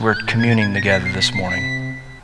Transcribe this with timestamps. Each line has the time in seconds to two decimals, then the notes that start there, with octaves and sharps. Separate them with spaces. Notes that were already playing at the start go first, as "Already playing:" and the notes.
0.12 F#6
0.15 A2 G6
0.27 A6
0.39 G#6
0.49 A6
0.60 B2 G#6
0.76 A#6
0.90 B6
1.05 C7
1.20 B6
1.35 C7
1.49 C3 B6